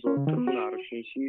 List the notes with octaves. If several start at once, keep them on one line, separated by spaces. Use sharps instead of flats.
C#4
C#3
D#3
B3
F#4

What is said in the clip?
bylo trochu náročnější,